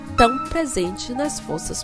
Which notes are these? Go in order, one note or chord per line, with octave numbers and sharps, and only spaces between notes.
E6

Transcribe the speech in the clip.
tão presente nas forças